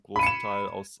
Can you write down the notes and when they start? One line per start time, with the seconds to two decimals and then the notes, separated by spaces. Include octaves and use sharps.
0.16 B5
0.19 D#7
0.23 C#7
0.26 E7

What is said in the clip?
großen Teil aus,